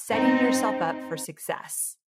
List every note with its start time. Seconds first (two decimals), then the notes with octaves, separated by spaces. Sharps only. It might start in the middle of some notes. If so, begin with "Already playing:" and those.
0.10 C4 D#4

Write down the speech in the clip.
setting yourself up for success